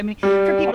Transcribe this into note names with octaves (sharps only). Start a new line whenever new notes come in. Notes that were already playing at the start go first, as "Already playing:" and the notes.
G3